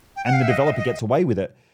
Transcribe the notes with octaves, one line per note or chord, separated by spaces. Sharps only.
G5
F#5
F5
E5
D#5
D#5
D#5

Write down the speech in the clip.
And the developer gets away with it